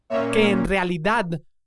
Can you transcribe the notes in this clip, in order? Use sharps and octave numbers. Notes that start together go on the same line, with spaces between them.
A#2 A#3 C#4 C#5 E5